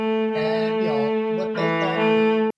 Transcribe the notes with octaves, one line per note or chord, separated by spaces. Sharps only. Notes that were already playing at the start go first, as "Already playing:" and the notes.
Already playing: A3
A3
E3
A3